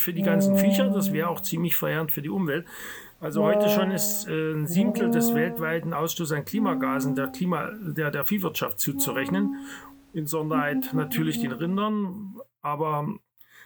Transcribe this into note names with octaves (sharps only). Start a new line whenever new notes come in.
G3
G#3
F3
G3
G#3
A#3
C4
C#4
C4
C4
C4
A#3
A#3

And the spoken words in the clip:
für die ganzen Viecher, das wäre auch ziemlich verheerend für die Umwelt. Also heute schon ist äh, ein Siebtel des weltweiten Ausstoßes an Klimagasen der, Klima, der, der Viehwirtschaft zuzurechnen. In Sonderheit natürlich den Rindern, aber